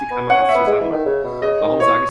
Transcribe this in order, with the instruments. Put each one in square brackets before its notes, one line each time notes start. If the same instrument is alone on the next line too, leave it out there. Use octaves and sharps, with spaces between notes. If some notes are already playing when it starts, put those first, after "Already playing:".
Already playing: [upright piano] G#5
[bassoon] B3
[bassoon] C#4 [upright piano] F#5
[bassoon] C#4
[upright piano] E5
[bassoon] B3
G#3
E3
D#3
C#3
B2
[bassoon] C#3 [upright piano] D#5
[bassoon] D#3
[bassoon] E3 [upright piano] C#5